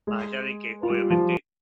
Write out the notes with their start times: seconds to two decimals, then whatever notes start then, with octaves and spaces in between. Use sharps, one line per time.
0.07 G#3 G#4
0.83 F4
0.90 G3 G4
1.10 F3 F4